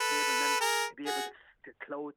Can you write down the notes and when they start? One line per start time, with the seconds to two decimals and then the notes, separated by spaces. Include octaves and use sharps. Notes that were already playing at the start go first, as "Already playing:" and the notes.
Already playing: A4 B4
0.60 G#4 A#4
1.06 F#4 G#4